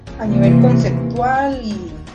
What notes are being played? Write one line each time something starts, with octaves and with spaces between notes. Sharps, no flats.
C3 E3 A#3